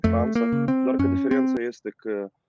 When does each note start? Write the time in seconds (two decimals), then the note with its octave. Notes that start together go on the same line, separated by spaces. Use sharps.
0.04 F2 A3
0.35 A#3
0.52 C#3
0.68 C4
0.99 F#2 C#4
1.31 C4